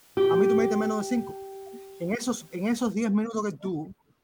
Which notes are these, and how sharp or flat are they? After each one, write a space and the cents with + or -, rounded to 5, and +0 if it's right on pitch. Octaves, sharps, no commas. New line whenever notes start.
G4 -10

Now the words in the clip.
A mí tú me diste menos de 5. En esos, en esos 10 minutos que tú,